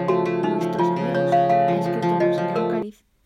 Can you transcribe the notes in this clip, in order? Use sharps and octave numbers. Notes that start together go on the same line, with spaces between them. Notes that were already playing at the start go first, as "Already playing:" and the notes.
Already playing: C#3 F3
A3 F#4
A3
A3 D#4
F3
F3 F4
C#3
C#3 C#5
C#3 F5
A3 F5
F3
F3
F3
F3 D#5
F3
A3 A#4